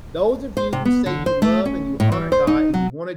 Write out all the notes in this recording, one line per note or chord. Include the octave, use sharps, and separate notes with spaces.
C5
C3
B3
D3
C5
A3
C#4
A2
E3
C5
D#4
F#3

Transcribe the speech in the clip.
Those of you who say you love and you honor God and you want to